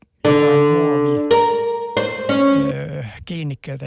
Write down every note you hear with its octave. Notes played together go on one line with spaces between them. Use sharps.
D3
A#4
C5
C#4